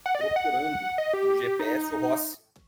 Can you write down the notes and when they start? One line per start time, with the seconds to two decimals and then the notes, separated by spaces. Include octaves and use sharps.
0.06 F#5
0.15 D5
0.21 D#5
0.36 F#5
0.98 D#5
1.13 G4
1.59 D#4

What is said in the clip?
procurando no GPS o Rossi,